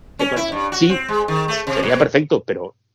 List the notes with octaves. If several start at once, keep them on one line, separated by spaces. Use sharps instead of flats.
C#4
E4
G2
F#4
C4
G#3
D#3
A3
C3
B2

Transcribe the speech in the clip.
que con- sí, sería perfecto, pero